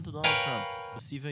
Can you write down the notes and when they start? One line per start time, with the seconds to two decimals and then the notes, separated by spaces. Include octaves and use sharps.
0.24 A#4 B4 C#5 F5 G5 G#5